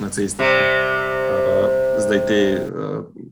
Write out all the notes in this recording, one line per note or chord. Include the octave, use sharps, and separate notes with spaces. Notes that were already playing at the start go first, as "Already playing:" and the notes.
C3 G3